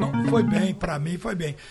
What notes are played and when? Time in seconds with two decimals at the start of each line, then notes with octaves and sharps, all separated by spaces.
0.01 C#3 C#4
0.13 A#2 A#3
0.24 C#3 C#4
0.36 A#2 A#3
0.48 G#3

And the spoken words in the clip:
não- foi bem, pra mim foi bem.